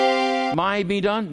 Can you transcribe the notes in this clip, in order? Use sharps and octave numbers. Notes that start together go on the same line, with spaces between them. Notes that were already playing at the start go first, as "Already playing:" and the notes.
Already playing: C4 G4 C5 F5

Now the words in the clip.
my be done?